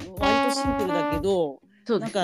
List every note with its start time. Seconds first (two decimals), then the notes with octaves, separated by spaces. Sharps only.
0.21 C#4
0.55 C#4
0.88 D4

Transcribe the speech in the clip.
割とシンプルだけど、なんそうですね。